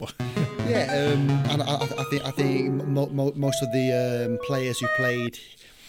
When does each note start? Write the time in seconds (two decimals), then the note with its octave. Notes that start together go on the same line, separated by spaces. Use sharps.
0.20 B2
0.37 G#3
0.59 A2
0.75 B3
0.89 G5
1.07 B2
1.29 C#3
1.45 A#2
1.81 A#4
1.98 D#6
2.37 D3 F#3 G3 F4 F#4 G#4
3.42 E5
4.08 B4
4.40 C#6
4.83 D#5